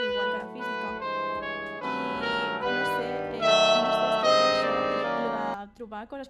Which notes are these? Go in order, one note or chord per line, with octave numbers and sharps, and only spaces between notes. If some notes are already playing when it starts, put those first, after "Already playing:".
Already playing: B4
A2 F#3 A3
B4
G2 E3 G#3 C5
C#5
G2 D#3 F#3 A3 C#4 B4
A#4
G2 D#3 G3 B3 B4
D#3 F#3 A3 E5
E5
G2 D#3 G#3 C4 D#4 D#5
D5
D#3 F#3 A#3 C#4